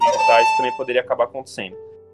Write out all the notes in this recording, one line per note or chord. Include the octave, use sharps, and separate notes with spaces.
A#5
D5
C5
A5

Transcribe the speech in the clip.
digitais, também poderia acabar acontecendo.